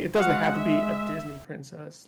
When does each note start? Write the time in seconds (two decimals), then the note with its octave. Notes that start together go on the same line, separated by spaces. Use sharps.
0.17 G#3 F#4 F5 F#5
0.54 E5